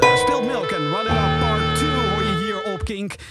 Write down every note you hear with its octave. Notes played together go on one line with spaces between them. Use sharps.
D#3 B4 C5 F#5 B5
A4
D#1 D#2 G5